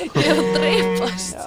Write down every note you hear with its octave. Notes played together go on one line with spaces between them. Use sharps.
F#3 A#4